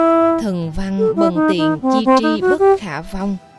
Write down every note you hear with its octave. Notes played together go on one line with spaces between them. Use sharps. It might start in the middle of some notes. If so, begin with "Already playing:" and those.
Already playing: E4
A4
E4
D#4
D#4
C4
C4
D#4
F#4
G4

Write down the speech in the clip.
thần văn bần tiện chi tri bất khả vong